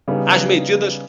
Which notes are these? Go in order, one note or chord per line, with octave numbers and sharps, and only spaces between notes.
C#3 G3 B3 D#4